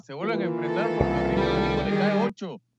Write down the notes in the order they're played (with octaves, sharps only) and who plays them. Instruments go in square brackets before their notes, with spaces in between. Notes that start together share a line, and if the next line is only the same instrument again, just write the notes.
[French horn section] E3 A#3 F4
[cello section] D#3 A4
[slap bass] C2 C#3
[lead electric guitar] G3
[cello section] D#3 G4 G#4